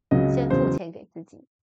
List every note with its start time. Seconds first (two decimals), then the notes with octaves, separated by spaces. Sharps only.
0.11 C#2 C#3 F#3 D#5
0.50 E2 C#3 F#3 C5